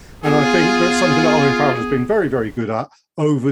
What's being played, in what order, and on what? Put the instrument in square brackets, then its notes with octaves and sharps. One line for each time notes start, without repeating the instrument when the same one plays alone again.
[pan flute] B3 [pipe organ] F4 [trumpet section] G#4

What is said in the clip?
And I think that's something that Owen Farrell has been very, very good at over